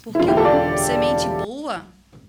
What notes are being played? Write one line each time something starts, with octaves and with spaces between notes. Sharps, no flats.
E4
E1 E2 D3 F4
E4 G4
F4 A4
D5 F5
D3